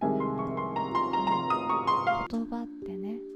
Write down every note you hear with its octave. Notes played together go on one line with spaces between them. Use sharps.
C2 C3 D#3 G#3 G#5
C6
C#6
C6
A#5
C6
A#5
A#5
C6
D#6
C#6
C6
F5